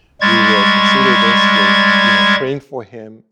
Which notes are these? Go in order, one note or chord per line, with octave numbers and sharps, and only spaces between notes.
G3 G#3 C#6 G#6 A6